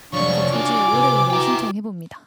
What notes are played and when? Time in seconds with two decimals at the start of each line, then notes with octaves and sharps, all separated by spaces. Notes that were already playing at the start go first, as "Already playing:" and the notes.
0.13 C3 F3 D4 C#5 C#6
0.53 F4 F#4 G#5 D6
0.93 C3 B4
1.30 E4 F#4 G5 A#5